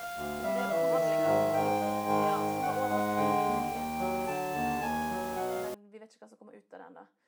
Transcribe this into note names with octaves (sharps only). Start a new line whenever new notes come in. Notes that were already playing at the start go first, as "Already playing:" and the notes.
Already playing: F5
D2
G3 E5
F5
E3 E5
D#3
G#2
G#2 G5
G#3
D#3
G#2
G#2 F#5
G#3
D3 G5
D#2
D#2
F#3
D3 A5
D#2
D#2 G#5
F#3
B2 F#5
F5